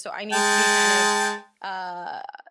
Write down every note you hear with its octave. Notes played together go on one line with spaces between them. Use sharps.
G#3 G5 A5